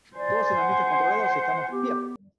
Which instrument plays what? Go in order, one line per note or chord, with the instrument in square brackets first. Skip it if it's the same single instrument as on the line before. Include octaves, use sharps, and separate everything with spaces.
[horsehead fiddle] C5 G#5 [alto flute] D5
[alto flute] F#5
[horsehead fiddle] B3 [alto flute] G4